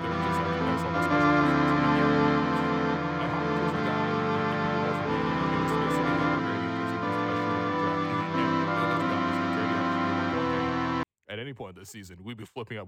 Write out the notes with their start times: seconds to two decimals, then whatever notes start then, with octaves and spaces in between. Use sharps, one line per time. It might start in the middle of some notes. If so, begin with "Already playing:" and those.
Already playing: F2 E3
0.11 G3 B3
0.44 G3 B3
0.60 A3 C4
0.94 D4 F4
1.10 D2 D3 F3 D4 F4
1.43 C4 E4
1.76 A3 C4
2.42 E2 D3 F3
3.40 A3
3.73 G2 D3 F3 A3
5.05 D2 C3 E3 A3
5.38 G3
5.70 A3
5.87 B3 D4
6.04 D4 F4
6.20 D4 F4
6.36 A2 F3 C4 E4
7.02 B3 D4
7.68 G2 E3
8.34 C4 E4
8.67 D4 F4
8.99 G2 F3 C4 E4
10.32 E2 B2